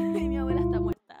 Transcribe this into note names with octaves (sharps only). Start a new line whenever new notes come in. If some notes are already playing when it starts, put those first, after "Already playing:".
Already playing: G3 E4
C2
A#2 F4